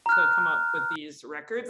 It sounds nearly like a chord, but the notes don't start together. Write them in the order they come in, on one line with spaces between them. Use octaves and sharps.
A#5 F6 F#6